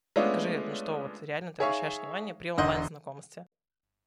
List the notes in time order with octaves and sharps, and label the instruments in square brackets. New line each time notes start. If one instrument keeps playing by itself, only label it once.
[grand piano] G#3 A3 B3 C#4 D4 F4
D#4 G#4 C#5 E5 F5 C#6
E1 D3 D#5 F#5 C6 G6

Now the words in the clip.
Скажи, на что вот реально ты обращаешь внимание при онлайн-знакомстве?